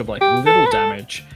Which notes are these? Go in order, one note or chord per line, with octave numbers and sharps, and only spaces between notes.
G4
A4
B4
A4